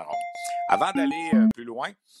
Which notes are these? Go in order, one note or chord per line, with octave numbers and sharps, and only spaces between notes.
F5
F5
G5
C#4
G#5
A3